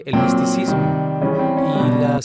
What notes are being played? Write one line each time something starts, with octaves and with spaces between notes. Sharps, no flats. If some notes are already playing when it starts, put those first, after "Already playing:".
A#2 F#3 C4
C3 D#3 G3
C#3 E3 G3 C#4
C4
C#4
B2 G3 D4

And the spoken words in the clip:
el misticismo y las